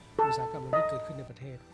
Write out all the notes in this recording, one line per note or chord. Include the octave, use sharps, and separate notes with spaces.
A4
D#5